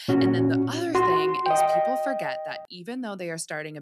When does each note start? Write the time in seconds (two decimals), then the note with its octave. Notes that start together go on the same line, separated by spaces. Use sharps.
0.08 A#2 C#4 F#4
0.95 F#4 C6
1.46 D#5 G5